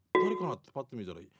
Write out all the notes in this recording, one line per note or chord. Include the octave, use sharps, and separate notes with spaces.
F#4